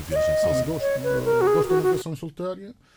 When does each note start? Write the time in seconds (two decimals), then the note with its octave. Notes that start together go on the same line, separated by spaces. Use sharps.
0.12 C#5
0.16 D#5
0.81 C#5
1.04 B4
1.25 A#4
1.41 F#4
1.47 G#4
1.68 F#4
1.83 F#4